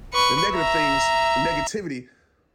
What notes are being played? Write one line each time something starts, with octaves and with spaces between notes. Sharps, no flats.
B4 C#6
E5 A#5